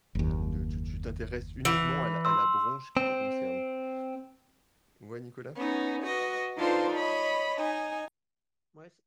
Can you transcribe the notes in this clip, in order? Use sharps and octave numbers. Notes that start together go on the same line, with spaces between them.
F#1 D#2
E3
C6 E6
C4
B3 C#4 D#4
F#4 B4 D#5
D4 D#4 F4 A4 B4 C5
C#5 D#5 B5
D#4 G#5